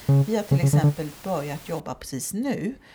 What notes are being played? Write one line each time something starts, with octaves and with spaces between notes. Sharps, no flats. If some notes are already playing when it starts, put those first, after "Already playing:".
C#3
C#3
C#3
D3
D3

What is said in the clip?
Vi har till exempel börjat jobba precis nu